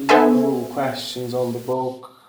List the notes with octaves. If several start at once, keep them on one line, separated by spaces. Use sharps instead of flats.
B3 A4 C5 E5 G#5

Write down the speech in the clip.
usual questions on the book,